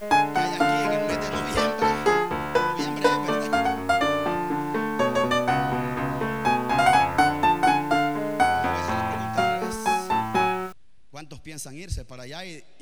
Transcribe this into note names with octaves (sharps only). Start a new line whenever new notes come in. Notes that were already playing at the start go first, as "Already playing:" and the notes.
Already playing: G#3
D3 G#5
F3 F#5
D3 F5
G#3
D2
D2
A3 D5
D2 A4
F3 G#4
D2
F3 B4
D3
D3 B4
A3 D5
F#2 F5
F#5
F#2
F5
D3 D5
F3
D3
A3
B2 C#5
C#5
B2
D5
C#2 F#5
B2
C#2
A3
B2 G#5
C#2 G#5
F5
F#5
F2 G#5
D3 F#5
F3 A5
F#5
D3 G#5
D3 F5
G#3
F2 F#5
F2
A2
A2
F#3 F5
A3
F#3 G#5
A2 A5
F#3 G#5